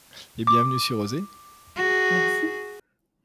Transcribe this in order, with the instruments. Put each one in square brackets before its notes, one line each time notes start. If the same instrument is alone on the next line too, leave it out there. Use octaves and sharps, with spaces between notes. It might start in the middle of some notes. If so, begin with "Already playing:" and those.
[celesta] D6
[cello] F#4 G#4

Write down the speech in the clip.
Et bienvenue sur Osée. Merci.